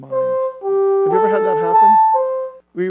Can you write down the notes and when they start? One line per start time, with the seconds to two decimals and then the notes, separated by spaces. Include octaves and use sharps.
0.12 C5
0.63 G4
1.12 A4
1.74 A5
2.14 C5